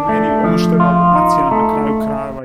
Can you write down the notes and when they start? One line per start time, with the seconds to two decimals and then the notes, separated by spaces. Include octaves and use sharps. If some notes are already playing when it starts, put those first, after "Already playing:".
Already playing: D4
0.09 A3
0.44 F3
0.80 F4
1.15 D#4
1.51 A3